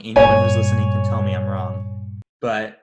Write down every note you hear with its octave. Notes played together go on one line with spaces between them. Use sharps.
G2 A#2 C#5 G#5